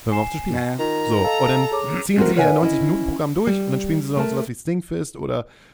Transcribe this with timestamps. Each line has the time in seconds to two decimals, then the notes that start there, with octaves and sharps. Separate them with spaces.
0.12 G#5 C7 E7
0.79 D#3 F4 A#5
1.24 A4 D#5 F5
1.72 G#4 C#5 D6
2.17 A3 C4 F#4 G4 A#4
2.36 A#4 B4 C#5 E5 F#5 G#5
2.61 C#4 E4 D#5
3.47 G3
4.17 A3 A#4 A5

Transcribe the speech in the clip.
hören wir auf zu spielen. Ja, ja. So, und dann ziehen sie ihr 90-Minuten-Programm durch und dann spielen sie noch sowas wie Stinkfist oder